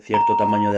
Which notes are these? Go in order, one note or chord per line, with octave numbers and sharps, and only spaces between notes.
A#5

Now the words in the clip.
cierto tamaño de